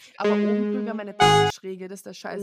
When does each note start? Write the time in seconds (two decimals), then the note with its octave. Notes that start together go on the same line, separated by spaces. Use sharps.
0.24 G#3
1.20 G#1 G#4 F#5